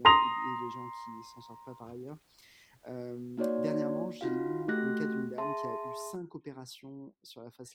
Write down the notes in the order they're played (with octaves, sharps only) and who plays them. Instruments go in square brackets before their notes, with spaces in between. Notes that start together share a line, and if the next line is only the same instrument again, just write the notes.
[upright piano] A#5 C6 D#6 A#6 F7
[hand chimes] A#3 D#4 F#4 C#5 D5
D#4 F4 F#4 F5
A3 F#4 G4 F#6 A#6
G#4 E5 A5 C6